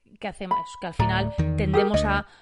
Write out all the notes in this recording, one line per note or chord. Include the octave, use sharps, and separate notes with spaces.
B5
D1 A2 A3 D5 A#5
E2 D#3
G4 G#4 A#4
D2 D#5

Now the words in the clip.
¿qué hacemos? Que al final tendemos a